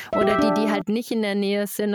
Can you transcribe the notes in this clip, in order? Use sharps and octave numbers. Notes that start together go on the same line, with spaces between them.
E5
G4
E5
D4